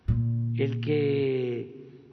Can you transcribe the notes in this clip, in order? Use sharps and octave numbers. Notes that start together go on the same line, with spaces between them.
A#2 D3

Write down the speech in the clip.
el que